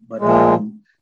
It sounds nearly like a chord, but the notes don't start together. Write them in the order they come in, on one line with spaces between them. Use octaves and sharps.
G#3 A#2 F3